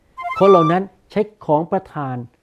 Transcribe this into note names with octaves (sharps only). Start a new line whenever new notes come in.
C6
F5
C6
E6
D6